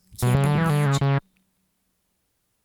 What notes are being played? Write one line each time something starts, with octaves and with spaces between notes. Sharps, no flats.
B2
C#3
D3
E3
D3
C#3
C#3